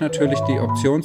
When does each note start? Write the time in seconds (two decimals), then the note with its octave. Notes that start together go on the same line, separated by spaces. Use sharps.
0.08 D#3 B4
0.18 C#5
0.25 G#2 E5
0.34 C#6
0.43 G#2 B5
0.52 G#5
0.61 A#3 A#5
0.69 B5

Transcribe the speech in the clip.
natürlich die Option